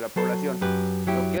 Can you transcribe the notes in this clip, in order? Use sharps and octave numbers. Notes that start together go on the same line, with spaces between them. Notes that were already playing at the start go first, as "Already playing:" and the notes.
F#3 A4 C5
F#2 G4 B4
F#3 E4 G4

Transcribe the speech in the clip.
la población. Lo que